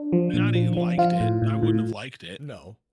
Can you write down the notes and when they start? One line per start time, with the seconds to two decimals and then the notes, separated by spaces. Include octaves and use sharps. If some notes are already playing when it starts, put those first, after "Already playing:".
Already playing: D4
0.12 F3
0.34 A#2
0.55 F3
0.77 F3
0.98 F3 F4
1.20 A2
1.42 A2
1.63 A2